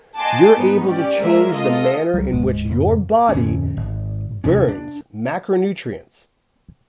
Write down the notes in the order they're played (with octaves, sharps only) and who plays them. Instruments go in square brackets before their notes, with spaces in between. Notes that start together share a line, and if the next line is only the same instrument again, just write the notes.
[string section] D#5 F#5 G#5 A5 C6 D6
G#2 B3 D#4
C#4 G4 D5
G#3 A#3 A#4 C5 E5
F4 A4 D#5
[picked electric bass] C#2 F#3 G3
D1 G#2 G#3
F2 G#2 C#3
[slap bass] D1 F2 C#4
G#1
D#2 C3 C#4
D4